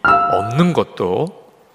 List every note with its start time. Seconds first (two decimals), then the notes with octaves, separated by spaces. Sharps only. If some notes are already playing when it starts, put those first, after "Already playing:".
0.05 F6
0.08 E6
0.12 F5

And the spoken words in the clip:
없는 것도